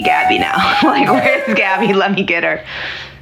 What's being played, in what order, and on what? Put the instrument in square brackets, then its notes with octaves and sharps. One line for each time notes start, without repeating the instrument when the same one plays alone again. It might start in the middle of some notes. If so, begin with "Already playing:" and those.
[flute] F#5
G5
G5
G#5
F#5
D#5
D5
C#5
C5
C#5
G5
G#5